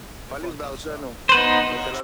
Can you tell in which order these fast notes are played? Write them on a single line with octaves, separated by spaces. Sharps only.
C5 B4 B3 D#4